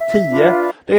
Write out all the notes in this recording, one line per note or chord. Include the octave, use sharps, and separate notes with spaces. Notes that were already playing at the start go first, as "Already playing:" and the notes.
Already playing: E5
D4 F4 B4